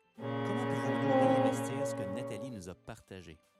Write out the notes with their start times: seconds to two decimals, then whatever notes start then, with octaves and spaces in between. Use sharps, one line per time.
0.19 A#2 C#3 C#4
1.09 C4
1.78 C#5